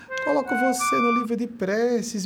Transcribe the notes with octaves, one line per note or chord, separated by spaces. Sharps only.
C5
F#5
D6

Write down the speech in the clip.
Coloco você no livro de preces.